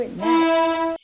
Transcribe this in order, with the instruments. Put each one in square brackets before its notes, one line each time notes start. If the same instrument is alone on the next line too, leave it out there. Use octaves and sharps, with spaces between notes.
[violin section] E4